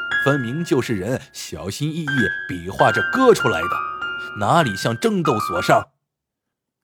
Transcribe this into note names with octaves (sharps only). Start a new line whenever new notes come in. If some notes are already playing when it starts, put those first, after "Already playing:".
Already playing: F6
G#6
G6
G#6
G6
F6
G6
F6
D6
D#6
F6
G6
D#6
D6
F6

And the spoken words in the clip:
分明就是人小心翼翼比划着割出来的，哪里像争斗所伤？”